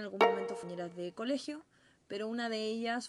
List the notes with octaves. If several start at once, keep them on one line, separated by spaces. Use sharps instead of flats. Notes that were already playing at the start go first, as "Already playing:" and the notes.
A4 A#4 F5